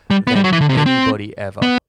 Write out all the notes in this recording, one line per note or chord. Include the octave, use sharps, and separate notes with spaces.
G3
B3
G3
F#3
E3
D3
C3
D3
C4
B3